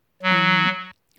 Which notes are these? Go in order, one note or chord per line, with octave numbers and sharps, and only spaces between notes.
F#3